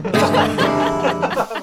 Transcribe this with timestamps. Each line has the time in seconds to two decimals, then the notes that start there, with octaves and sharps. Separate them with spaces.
0.14 G2 D3 G#3 A3
0.59 F2 G3 G#3 A#3 D4 E4